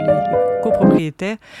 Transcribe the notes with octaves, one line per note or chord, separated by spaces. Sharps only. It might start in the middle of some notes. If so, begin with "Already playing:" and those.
Already playing: D#5 F5
D5
B4
D5
D3 F3 G#3 C4 D#4 C5